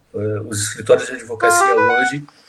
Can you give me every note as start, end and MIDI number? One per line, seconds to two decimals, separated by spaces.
1.42 1.60 65
1.60 1.73 67
1.77 1.89 71
1.89 2.08 78